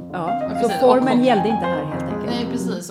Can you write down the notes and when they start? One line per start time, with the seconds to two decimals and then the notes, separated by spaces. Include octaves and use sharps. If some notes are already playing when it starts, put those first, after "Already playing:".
Already playing: F2
0.10 D3
0.27 C4 F5
0.41 F2 D#5
0.55 F5
0.64 F2 G5
0.82 C3
1.01 D#3
1.19 D#3
1.27 G5
1.37 F2 G#5
1.50 G#5
1.56 F2
1.64 C5
1.74 D#3
1.91 F2
2.10 G#3
2.28 F2
2.46 C3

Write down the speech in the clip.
Ja, så precis. Och formen gällde inte här helt enkelt. Nej, precis.